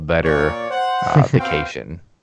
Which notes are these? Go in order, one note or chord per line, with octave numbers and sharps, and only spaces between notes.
A#2 C#5 D5
C5 F#5
B3 C4 F#4 F5 G5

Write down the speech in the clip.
better uh, vacation,